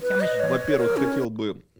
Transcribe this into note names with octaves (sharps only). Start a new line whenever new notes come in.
B4
D#5
C#5
A#4
C#4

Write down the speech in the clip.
тем еще. Во-первых, хотел бы